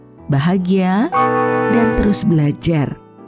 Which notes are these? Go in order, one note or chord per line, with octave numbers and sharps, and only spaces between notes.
B2 D#4 A4 B4 G5 C#6 D#6